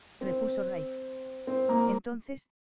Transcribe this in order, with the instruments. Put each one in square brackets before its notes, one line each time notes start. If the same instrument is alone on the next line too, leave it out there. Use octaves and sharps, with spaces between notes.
[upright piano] C4
C4
A#3